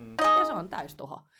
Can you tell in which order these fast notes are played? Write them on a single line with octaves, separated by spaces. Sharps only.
D#4 D#5 G#4